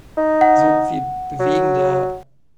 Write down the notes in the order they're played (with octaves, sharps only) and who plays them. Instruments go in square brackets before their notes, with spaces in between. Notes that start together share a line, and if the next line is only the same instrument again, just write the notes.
[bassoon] D#4
[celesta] F#5
[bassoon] F#3